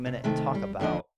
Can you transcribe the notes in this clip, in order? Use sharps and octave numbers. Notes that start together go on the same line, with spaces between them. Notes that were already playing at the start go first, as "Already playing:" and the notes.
C3
C3 D#3 A3
G3
D#2 D3 F3 D4 D#5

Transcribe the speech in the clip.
minute and talk about